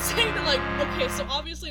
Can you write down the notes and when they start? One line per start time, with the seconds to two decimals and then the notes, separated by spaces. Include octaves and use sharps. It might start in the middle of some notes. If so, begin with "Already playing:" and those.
Already playing: F#2 D3 F3
0.09 D4
0.45 G#2 F3 C#4